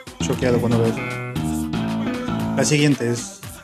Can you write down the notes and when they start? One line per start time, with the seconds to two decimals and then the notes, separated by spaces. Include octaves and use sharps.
0.20 E2
0.41 G#1
0.71 A1
0.96 B2
1.35 D#2
1.73 A1
2.06 B3
2.28 A1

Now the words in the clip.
choqueado cuando ves. La siguiente es,